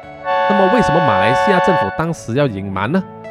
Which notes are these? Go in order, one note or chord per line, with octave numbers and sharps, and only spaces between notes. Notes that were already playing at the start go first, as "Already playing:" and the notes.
C#5 F#5 A5